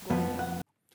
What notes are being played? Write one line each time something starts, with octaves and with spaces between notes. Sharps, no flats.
F2 F3 B3
F#5